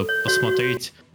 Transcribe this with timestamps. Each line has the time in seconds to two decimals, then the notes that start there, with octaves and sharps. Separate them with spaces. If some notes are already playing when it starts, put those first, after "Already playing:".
Already playing: A4
0.09 C#5
0.28 F#4 C#5
0.47 F#4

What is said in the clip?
посмотреть